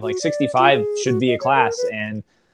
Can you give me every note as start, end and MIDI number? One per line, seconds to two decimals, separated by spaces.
0.03 0.18 66
0.22 0.51 74
0.58 0.71 65
0.72 1.03 68
1.05 1.19 66
1.27 1.36 75
1.41 1.53 73
1.55 1.73 70
1.77 1.87 71